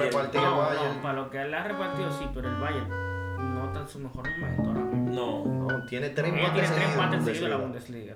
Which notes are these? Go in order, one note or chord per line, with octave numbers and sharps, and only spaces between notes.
C#3 C5 A5 D#6 G7
C#4
D3
F#1
F#2 D4
B4
G4
A#6
F1
A1
F#4
B2
F#4
D4
C3
F#6
D#2 G#2 D#3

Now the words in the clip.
el No, no, para lo que él ha repartido sí, pero el Bayern no está en su mejor momento ahora mismo. no. No, tiene tres empates tienen tres empates seguidos en la Bundesliga.